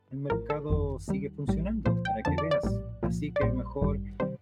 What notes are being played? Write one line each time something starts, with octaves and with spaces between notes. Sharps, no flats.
A1 A2 F3 A#4
A4
G1 F2 D#3
D#2 D#3 G3
A#1 A2 G3
C2 A#2 F3 C5
G5
F2 D3 F3 A5
D5
D5
A#1 A2 G3
C2 A#2 F3
D5
A#1 A#2 G3 C5
A1 G2 D#3 G3
C3 D#3 G3 C5